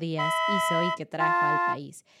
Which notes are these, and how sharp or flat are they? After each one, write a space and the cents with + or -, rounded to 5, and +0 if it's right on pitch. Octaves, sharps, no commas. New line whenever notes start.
E5 -25 B5 +30
F4 +5 A5 +0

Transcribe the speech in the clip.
Díaz hizo y que trajo al país.